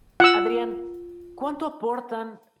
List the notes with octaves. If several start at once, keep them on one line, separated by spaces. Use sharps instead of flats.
F4 F#5 E6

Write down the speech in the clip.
Adrián, ¿cuánto aportan